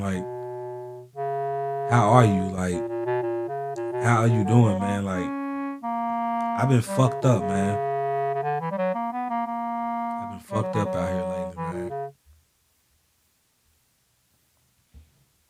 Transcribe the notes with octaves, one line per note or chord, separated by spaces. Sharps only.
B2
C#3
A#2
A#2
B2
A#2
C#3
A#2
B2
A#2
B2
D3
F#3
A#3
C#4
A#3
G3
C#3
B2
C#3
C#3
D3
E3
G3
F#3
A#3
B3
A#3
A#3
G3
F#3
E3
F#3
E3
A#2
C#3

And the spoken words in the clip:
Like, how are you? Like, how are you doing, man? Like, I've been fucked up, man fucked up out here lately, man.